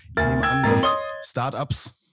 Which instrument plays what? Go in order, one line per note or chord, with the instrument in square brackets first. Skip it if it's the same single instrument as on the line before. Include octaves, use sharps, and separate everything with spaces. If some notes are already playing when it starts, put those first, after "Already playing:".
[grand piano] D2 [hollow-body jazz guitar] A#4 G#5 [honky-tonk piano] A6
[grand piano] G5 E6 G#6
[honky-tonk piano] F2 A#3 A6 [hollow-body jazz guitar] G#2 A#5
[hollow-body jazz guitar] C#5 D#5 [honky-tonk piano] C6 D#6 [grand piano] G7